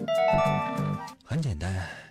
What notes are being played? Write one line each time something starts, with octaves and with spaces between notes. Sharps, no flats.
E5
F#5
A5
D6